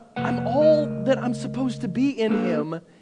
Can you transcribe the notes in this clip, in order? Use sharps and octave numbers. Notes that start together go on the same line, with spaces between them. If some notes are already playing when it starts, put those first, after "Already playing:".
F2 C3 A#3 B4 F#5
C#2 A3 A#4 D#5
A#3 D4 G4 A4 B4 F5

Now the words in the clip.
I'm all that I'm supposed to be in Him